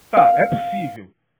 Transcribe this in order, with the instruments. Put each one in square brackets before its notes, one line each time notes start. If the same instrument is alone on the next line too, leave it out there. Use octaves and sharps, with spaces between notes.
[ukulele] F5